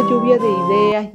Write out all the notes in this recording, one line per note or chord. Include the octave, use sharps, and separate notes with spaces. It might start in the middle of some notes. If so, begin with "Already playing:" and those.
Already playing: E3 G3 C#6
C#3 F3 C6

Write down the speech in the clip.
lluvia de ideas